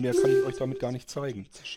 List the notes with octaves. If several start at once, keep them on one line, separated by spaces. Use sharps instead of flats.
F4
G4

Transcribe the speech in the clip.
Mehr kann ich euch damit gar nicht zeigen.